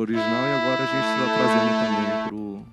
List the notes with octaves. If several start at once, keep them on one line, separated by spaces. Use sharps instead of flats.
E4
A3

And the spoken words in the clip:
original e agora a gente está trazendo também pro